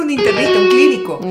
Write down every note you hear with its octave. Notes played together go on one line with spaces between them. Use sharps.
G#4
G4
D#5
F#4